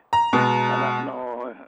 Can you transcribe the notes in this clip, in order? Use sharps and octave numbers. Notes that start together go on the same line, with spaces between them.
A#5
B2 G#3 B3